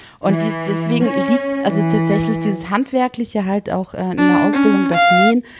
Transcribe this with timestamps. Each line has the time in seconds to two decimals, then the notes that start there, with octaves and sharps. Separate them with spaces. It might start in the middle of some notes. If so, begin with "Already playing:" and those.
0.25 E3
1.04 C#4
1.68 E3
4.18 D4
4.53 C#4
4.94 F5